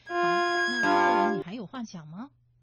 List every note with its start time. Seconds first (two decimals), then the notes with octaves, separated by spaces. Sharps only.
0.12 F4 G#6
0.83 G2 F4